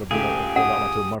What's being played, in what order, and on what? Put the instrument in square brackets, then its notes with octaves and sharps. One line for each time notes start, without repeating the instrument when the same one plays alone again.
[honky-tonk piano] C#2 A3 [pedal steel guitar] G4 G#4
[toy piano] F#5 [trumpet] D#6